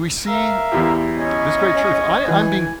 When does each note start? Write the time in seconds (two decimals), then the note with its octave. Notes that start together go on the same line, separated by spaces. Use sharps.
0.27 A#4 E5 F5
0.72 E2 E4 G4
1.18 C#4 D#5 G#5
2.28 E3